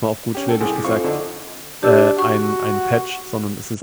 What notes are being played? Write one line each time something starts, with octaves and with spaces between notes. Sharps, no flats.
C#4 G4
A4 G5
C2 G#4
F2 F5 C#6
D3 D4 D#4
D4 G4 E6
F#4 C#6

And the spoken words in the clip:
mal auf gut Schwäbisch gesagt, äh, ein, ein Patch, sondern es ist